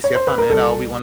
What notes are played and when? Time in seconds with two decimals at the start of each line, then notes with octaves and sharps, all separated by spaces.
0.04 C#5
0.15 C5
0.27 B4
0.38 A#4
0.50 C2 A4